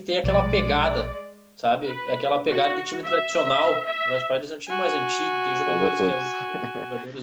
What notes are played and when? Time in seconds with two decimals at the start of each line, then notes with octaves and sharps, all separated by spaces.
0.24 A#1 B2 F3 G#3 D5
1.84 B4
2.48 F#4
3.05 E5
3.86 E5
4.69 F#4 G#5